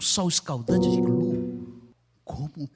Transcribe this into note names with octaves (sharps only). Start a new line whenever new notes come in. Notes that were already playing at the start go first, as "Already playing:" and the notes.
A#2 F#3 B3